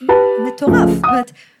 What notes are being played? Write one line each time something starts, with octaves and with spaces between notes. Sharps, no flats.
G4 B4 A5
C#2 C#3 F3 A3
F#5 D#6